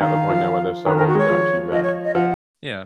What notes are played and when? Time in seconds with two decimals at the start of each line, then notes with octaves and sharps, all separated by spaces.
0.01 D#3 F5
0.15 D#3
0.30 F3
0.44 F3
0.86 D#3 B4
0.97 A#4
1.01 D#3
1.08 F#4
1.15 G#3 C#5
1.29 F3
1.72 F3 D#5
1.83 C#5
2.04 D#5
2.15 F3 F#5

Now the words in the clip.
at the point now where they're so old that they're actually rare? Yeah,